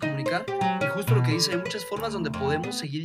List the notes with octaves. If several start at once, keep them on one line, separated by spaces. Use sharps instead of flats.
D#4
C5
G4
F#3
C#4
B2
D3
C#4
B4
D2
F2
B3